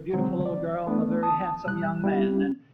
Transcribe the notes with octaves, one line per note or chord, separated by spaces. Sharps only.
B2 D3 D#3 F#3 G#3 C4
D5
A3 B3 D4
A5 D#6
B2 G3 F#6
G3 B3 E4 F4 G4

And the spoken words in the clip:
beautiful little girl and a very handsome young man. And